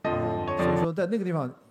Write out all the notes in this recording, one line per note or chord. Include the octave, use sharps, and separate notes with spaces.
F2 D3 F3 D#5
C#5
F2 D3 F3 D5